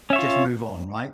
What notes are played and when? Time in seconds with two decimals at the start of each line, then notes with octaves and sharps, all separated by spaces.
0.10 C#4
0.13 E5
0.16 C#5
0.19 F4